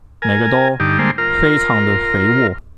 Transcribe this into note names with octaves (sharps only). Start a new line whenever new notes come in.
A#4 G#5
G2 D3 D#4 G4
D3 G3 G#3 A#3 C5
F4 A#4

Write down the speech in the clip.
每个都非常的肥沃，